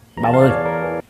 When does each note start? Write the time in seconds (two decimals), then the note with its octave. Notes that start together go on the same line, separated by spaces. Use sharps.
0.17 E2 E3 A#5
0.25 A5
0.34 F5
0.42 D5
0.49 E2 E3 C#5
0.65 A#4
0.82 E3